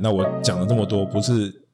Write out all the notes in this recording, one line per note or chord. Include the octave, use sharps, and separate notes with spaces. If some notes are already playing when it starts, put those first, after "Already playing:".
C#5
C3 F#3 A3 D#5
E5
E5